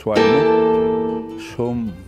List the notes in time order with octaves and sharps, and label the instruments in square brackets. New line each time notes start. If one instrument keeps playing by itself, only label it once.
[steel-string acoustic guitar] E2 E3 A#3 G4 A4 A5